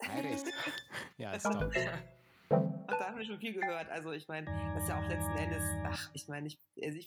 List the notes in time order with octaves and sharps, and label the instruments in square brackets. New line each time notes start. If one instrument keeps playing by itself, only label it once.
[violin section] C#4
A6
[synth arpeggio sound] G#3 A#4 G#5 B5 D6
G#1 B4
B2 F3 E5 C7 E7
D3 E3 F3 G3 A3 C4
B4 A5 D#7
G5 A6 C7
[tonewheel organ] E2 G2 D#3 D5 G#5 A#5